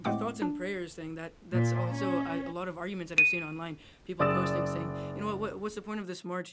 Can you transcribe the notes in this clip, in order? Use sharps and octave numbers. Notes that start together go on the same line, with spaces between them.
A2 G#3 A3 C4 F#5 D6
D4
A#2
C#4
D#7
F#1 D5 D#6 E6 A6 E7